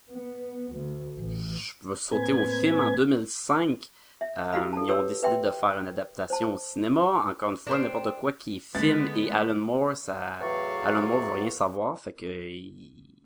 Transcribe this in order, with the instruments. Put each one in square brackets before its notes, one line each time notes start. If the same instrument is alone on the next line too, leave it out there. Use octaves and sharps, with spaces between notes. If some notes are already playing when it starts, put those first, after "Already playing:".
[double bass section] B3
D2
A1
[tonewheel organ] A2 A#3 C4 B4 G#5 G#6
[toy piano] E5
E4 F#4 G4 F5 B5
A4 A5
G4 B4 C#5 E6
B4 E5 G5 C6
C5 A5
[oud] D4 G4 C5
[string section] D3 [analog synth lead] G#3 [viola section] B3 [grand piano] A6
[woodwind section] E2 A2 C#6 [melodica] F#3 D5 [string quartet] A4 C#5 F5